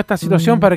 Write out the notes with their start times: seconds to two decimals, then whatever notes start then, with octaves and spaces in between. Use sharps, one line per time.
0.22 E3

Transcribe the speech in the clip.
esta situación para